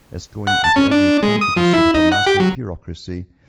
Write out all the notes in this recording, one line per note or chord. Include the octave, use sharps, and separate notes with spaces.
F#5
A5
C#4
D4
G#3
D#6
F3
E4
D#4
F#5
G4
F#3